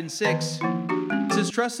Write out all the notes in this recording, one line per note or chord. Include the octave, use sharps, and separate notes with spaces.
D#3 E3 B3 B4 D#5 A5
F3 A#3 D#4 E4
D4 F#4 G4
G#3 C4 C#4
F3 C4 G4 A4 G5 D6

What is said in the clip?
and 6, it says, Trust